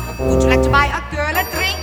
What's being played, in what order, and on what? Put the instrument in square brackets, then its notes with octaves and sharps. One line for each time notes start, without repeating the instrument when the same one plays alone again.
[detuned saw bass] C#2 [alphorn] C3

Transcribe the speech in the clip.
Would you like to buy a girl a drink?